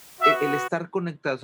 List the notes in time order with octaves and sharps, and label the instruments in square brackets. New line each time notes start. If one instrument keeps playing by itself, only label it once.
[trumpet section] B3 F#4 E5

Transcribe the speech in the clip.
e, el, estar conectados.